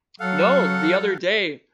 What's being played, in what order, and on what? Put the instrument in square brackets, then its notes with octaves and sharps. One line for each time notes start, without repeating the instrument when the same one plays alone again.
[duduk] F#3 [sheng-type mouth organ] A4 F5 F#5